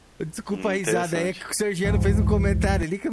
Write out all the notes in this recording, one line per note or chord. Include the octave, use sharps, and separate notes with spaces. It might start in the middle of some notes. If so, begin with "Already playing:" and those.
C2 F2 G#2 E3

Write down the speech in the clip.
Desculpa a Hum, risada aí, é que o Sergiano fez um comentário ali que eu